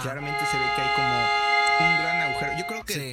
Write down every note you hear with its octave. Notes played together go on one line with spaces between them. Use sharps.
G#4 F5